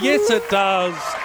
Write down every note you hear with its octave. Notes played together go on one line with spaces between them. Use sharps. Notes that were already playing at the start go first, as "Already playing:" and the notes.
F#4
G#4
A#4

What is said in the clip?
Yes, it does.